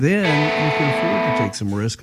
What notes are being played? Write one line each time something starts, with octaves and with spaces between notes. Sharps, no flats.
A3 B3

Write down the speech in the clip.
then you can afford to take some risk